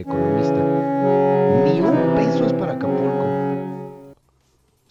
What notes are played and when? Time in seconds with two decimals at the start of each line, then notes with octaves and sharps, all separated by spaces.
0.06 C#3 E3 C#4
0.98 C#3 F#3
1.79 E4
1.88 C3 E3 D#4
2.12 C#4
2.35 C4
2.57 C4
2.80 C#3 F#3 C#4
2.90 C4
3.00 C#4